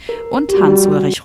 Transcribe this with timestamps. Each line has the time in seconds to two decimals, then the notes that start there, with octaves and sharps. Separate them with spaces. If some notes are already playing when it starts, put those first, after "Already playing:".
0.09 A#4
0.49 G4
0.55 G3 F#4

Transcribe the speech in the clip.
Und Hans-Ulrich